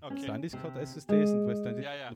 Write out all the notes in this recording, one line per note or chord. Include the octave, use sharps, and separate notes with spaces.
C#4
C3
G#3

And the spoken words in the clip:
Okay. SanDisk hat SSDs und Western Ja, Digital ja.